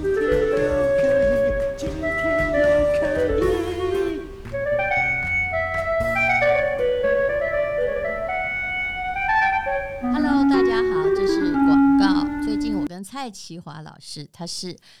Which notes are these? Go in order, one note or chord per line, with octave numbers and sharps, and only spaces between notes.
G4
A4
B4
A4
C#5
E5
D5
C#5
B4
A4
F#4
E4
F#4
G4
C#5
D5
G5
F#5
E5
E5
E5
G5
F#5
D5
C#5
B4
C#5
C#5
D5
E5
D5
B4
C#5
D5
E5
F#5
F#5
G5
A5
G5
G5
C#5
B3
D4
C#4
F#4
F#4
G4
G4
E4
D4
C#4
D4
D4